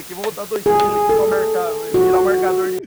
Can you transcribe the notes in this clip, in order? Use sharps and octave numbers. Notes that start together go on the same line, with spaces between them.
G#4
A4
F#4